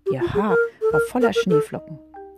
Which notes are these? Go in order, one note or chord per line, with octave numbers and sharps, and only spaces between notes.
G4
F4
G#4
A#4
A4
A#4
A#4
A#4
A4